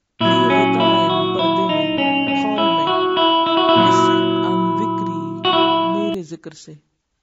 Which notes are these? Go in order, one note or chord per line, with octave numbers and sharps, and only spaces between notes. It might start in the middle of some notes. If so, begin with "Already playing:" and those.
A#2 F#3 E4
C#4
E4
F#4
E4
D#4
C#4
C#4
E4
F#4
E4
E4
F#4
E4
A#2 F#3
F#4
E4